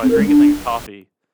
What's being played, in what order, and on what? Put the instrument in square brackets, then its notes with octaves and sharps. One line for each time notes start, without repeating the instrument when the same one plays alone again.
[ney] C4
A#4
G#3
D4